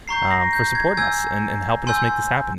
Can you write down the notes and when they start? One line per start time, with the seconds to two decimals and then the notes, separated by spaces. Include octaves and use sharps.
0.08 A#5 C#6 G6 C7
0.31 A#6
0.53 G6
0.75 G#6
0.97 G#5 E6 G6 G#6
1.87 G#5 C6 E6 G6